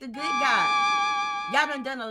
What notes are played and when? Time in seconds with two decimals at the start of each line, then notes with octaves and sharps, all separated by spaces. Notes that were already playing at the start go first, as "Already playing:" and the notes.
0.20 G#5 D6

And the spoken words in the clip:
the good guys. Y'all done done a